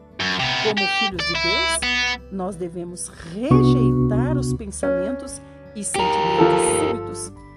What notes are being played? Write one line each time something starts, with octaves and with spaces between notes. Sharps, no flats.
F#2
C3 B3
G4
D5
E4
B3
C2 C3 B3 D4 F#4 C#6
C#4
G4 A#4
F3 A4